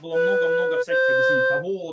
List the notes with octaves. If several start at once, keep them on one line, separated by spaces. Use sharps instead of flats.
B4
C5